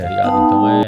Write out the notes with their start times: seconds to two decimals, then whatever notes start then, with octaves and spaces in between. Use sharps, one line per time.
0.01 F5
0.24 B3 D#4 G5 A5
0.59 G#3